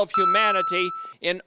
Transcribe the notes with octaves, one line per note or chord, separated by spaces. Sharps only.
E6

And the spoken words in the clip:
of humanity in